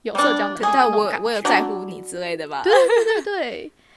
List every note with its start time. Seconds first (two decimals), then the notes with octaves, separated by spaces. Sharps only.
0.15 G3 D4
0.63 G#4
1.45 F#3 D4 E4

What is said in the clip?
有社交能力的但我我有在乎你之类的吧？对对对对，